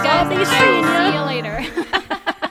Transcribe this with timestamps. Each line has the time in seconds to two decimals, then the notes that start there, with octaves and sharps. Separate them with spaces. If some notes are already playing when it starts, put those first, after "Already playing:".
Already playing: A#2 G3 A#3
0.12 D3
0.36 G3 A#3
0.51 B4
0.59 D3 C5
0.83 G3 A#3
1.07 D#3